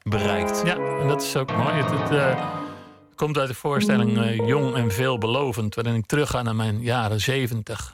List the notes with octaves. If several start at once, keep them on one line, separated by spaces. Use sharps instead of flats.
G#3 E4 C5 G5
C#3 E4 B4
B2 D#3 F3 A3
G2 D#4
F2 A2 A#5
D3 D#3 G#3 B3
F3 G3 B3 C5
G2 D#5
G#3
A#4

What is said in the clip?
bereikt. Ja, en dat is ook mooi. Het, het, eh, komt uit de voorstelling eh, Jong en veelbelovend, waarin ik terugga naar mijn jaren zeventig.